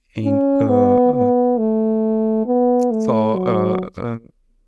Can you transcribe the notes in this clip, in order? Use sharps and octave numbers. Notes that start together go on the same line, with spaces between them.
C#4
B3
B3
A3
B3
A3
F#3